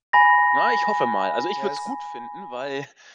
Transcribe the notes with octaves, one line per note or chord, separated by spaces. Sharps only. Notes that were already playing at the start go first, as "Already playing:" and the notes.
G#5 B5 A#6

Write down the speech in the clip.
Na, ich hoffe mal. Also ich ja, würde es gut finden, weil